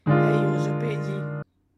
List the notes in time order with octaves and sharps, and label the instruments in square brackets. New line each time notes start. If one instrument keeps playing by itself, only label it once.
[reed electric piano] D3 [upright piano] D#3 G#3 D4 F4